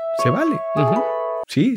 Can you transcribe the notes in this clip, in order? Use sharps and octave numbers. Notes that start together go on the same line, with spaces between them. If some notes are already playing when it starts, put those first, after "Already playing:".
Already playing: E5
C#5
G#4
A4
B4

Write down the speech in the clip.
Se vale. Sí,